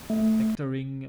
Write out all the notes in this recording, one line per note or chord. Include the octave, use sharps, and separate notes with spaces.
A3